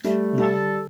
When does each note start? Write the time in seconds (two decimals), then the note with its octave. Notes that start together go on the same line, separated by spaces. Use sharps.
0.04 G3 A3
0.38 G3 A4